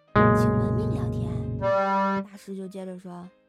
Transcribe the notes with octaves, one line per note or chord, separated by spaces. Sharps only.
B1 F#2 A#2 C#3 G#3 A#3
G3